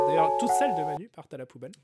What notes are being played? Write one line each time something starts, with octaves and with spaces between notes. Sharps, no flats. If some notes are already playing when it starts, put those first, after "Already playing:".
Already playing: F#4 A4 C#5 A5
G#5
F#5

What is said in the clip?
D'ailleurs, toutes celles de Manu partent à la poubelle.